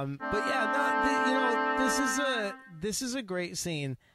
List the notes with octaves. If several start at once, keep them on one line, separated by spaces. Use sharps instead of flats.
A3 C4 D4 A4